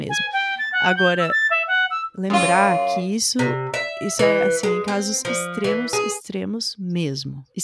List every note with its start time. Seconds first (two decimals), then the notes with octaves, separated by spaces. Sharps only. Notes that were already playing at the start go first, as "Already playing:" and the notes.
0.09 G#5
0.33 G5
0.59 A6
0.73 F#5
0.97 G6
1.19 E6
1.31 A6
1.51 E5
1.68 F#5
1.90 E6
2.30 F#2 F4
3.39 C3
3.74 E5
4.19 E3
4.63 G#3
4.88 C4
5.25 F3
5.64 E3
5.93 G#4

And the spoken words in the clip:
mesmo. Agora, lembrar que isso isso é, assim, em casos extremos, extremos mesmo.